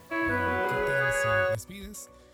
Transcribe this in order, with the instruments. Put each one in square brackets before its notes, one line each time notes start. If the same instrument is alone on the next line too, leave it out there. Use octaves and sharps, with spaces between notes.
[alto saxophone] E4 [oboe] C#5
[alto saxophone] B3 [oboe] B4
[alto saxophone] F#3
G#4
C#5
[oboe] G#4
F#4